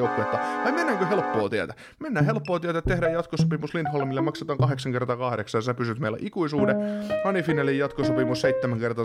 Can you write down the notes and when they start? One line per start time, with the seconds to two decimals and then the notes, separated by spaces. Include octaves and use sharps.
0.03 B3 D4 G#4 C5 D5 F#5
2.21 D3
2.45 E7
2.87 C3
3.05 E5
3.39 E3
3.85 F#5
4.00 F5
4.19 E4
4.59 C3
6.58 G#3
7.10 D#5
7.49 A#4
8.03 D#4
8.44 C5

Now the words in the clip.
joukkuetta, vai mennäänkö helppoa tietä? Mennään helppoa tietä, tehdään jatkosopimus Lindholmille, maksetaan 8 kertaa 8 sä pysyt meillä ikuisuuden, Hanifinelle jatkosopimus 7 kertaa